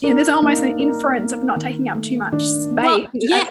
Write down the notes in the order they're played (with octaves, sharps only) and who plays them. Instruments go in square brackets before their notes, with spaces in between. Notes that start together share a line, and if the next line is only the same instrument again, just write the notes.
[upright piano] D4 [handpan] A#4
[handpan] A#3 [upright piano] D#4
[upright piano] D#4 [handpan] A#4
[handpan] A#3
D#3
A3
[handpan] D#3 [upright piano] D4